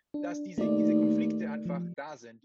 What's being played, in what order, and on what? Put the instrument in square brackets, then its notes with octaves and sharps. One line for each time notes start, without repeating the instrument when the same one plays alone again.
[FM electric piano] D4
[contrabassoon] D#2 [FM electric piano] A3 D#4 D5
[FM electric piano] F3